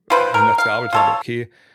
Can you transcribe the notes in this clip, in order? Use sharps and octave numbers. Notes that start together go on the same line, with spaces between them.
F4 B4 C5
A#4
F5
F4 A4 C#5